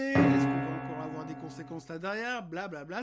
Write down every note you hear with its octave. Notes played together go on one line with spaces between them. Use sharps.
C2 C#3